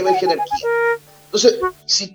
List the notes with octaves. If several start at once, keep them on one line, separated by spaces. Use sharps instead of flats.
G#5
F#5
G#5
G#5
G#5
A#4
F#4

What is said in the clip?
haber jerarquía. Entonces, si